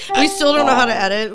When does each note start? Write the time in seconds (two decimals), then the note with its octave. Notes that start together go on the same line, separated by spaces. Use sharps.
0.09 G4
0.56 A#2 G3 G#4
0.72 A4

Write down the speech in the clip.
we still don't know how to edit.